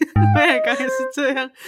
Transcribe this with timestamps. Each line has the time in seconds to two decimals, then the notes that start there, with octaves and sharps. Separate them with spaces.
0.16 G#2 G5
0.34 F5
0.51 D#5
0.67 C#5
0.84 C5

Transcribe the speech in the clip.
威尔刚也是这样，